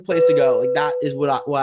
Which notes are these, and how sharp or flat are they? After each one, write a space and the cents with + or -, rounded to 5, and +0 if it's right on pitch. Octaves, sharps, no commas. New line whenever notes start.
B4 +10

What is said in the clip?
place to go, like that is what I what